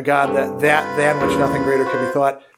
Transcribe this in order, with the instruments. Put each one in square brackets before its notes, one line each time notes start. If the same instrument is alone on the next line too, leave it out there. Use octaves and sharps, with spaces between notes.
[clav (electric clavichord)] G2 A3 C4
[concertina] F4 B4 B5
[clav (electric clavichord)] E2 G2 A#2 [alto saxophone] C#4
[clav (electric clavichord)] F#4 [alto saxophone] C5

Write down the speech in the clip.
God that, that than which nothing greater can be thought